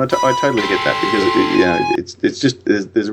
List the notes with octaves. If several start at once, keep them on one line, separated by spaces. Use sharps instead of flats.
B5
G4 A4 C6
G#5